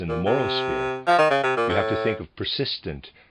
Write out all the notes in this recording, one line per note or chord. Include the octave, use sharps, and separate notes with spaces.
A#2
C3
F3
D#3
C#3
C3
A#2
A2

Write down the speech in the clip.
in the moral sphere, you have to think of persistent